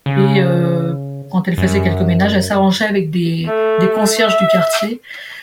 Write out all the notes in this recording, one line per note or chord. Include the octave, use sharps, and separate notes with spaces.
C#3
F#2
A3
E5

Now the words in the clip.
Et quand elle faisait quelques ménages, elle s'arrangeait avec des, des concierges du quartier.